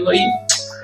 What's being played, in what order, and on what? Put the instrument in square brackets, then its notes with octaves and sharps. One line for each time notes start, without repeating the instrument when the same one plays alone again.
[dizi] F#5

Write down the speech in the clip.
no i